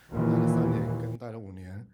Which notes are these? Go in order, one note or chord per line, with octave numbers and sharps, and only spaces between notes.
D#2 A#2 E3